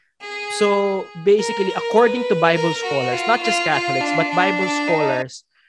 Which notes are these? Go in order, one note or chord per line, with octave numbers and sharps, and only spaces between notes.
G#4
A#4
A#4
B4
A#4
F#4
F4
F4
F4
D4
D4
D4
D#4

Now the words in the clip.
So basically according to Bible scholars, not just Catholics, but Bible scholars